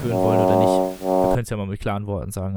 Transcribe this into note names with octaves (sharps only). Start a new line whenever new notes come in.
F#2
F#2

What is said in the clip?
führen wollen oder nicht. Wir können es ja mal mit klaren Worten sagen.